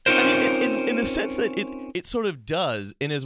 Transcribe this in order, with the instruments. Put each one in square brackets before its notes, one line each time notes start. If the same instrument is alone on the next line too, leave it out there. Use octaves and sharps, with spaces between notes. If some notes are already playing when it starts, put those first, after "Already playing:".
[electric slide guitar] C4 C#4 D#4 F4 A#4 C5